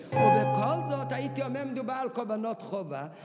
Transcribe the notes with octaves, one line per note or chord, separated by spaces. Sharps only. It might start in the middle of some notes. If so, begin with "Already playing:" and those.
C3 G#5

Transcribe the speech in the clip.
ובכל זאת הייתי אומר מדובר על קורבנות חובה,